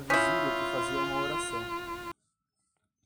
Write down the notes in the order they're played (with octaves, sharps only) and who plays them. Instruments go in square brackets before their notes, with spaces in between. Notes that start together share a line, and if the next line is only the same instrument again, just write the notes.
[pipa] C#4 E4 [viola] F4 [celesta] D#6 G6 B6